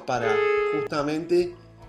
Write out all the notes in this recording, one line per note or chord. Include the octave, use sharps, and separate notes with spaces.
G#4 A4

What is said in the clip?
para justamente